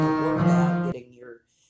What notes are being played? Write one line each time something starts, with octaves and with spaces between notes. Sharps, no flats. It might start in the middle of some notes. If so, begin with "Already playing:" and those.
Already playing: D#3
F3